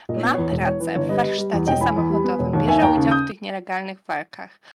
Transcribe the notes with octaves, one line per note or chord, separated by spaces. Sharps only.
A#2 D#5
C#5
B3 B4
E2 C#5
E1
E3 C#5
E3 B4
G1 C#5
G3 B4 D#5
G3
G3
E2
E1 D#5 G5
E2 G#5 B5
E2
G3
B3
E1
D#2
D#3 E5 G#5
D#2 G5 A#5
C#3
D#6 G6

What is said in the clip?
Ma pracę w warsztacie samochodowym, bierze udział w tych nielegalnych walkach.